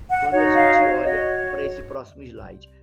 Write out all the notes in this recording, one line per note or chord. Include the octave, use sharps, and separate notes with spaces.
F#5
D#4 F#4 C#5
F5
C#5
F#4 C#5 D#5